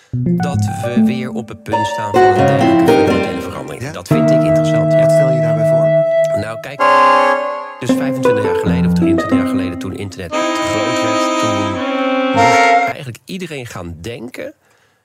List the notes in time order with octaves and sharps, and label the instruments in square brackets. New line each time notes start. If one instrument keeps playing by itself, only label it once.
[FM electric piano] B2
F3
F#5
G#2
G5
D5
A3
[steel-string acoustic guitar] D5 A#5
F#4 C5
G#2 C#3
F3 C4 E4
D#4 G4 A#4 C5
G3 C4
[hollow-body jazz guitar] D#3 A#3 [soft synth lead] E5
[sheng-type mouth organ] C4 D4 G#4 C#5 C6 F6
[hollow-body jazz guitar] C4
B4
A4
F2
E4
D#5
C4
[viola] C4 E4 [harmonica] D#4
[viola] C4 C#4
[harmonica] A4 A#4 [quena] F5